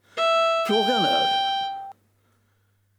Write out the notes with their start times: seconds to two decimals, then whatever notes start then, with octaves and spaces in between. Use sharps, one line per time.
0.17 E5
0.70 G5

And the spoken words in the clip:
Frågan är,